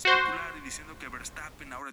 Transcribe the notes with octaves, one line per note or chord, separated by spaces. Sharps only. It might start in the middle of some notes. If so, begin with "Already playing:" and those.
F#4 C5